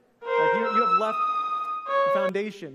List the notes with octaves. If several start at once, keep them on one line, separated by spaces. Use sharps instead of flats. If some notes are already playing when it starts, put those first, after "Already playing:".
A#4 C5
E6
D#6
C#5